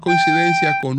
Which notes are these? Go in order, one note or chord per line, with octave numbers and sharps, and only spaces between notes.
G5